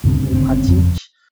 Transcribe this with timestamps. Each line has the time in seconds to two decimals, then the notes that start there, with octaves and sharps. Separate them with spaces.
0.04 D2 G2 C#3 C4
0.34 G1 C#3 C4
0.67 F2